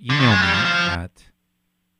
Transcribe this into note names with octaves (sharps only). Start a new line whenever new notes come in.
D3
D#3
G#3
G3
F3
F3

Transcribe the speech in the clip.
email me at